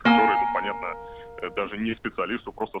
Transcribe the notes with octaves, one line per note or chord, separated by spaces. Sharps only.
A#3 G#5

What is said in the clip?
которой, ну, понятно, э, даже не специалисту просто